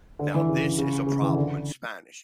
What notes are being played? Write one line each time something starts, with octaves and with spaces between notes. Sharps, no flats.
D3
E3
C#3
C#3
C#3
E3
D3